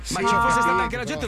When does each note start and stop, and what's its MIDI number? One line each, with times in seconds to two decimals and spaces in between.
0.23 0.84 58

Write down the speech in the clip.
Ma Sì, ci fosse stata capito, anche la gente però.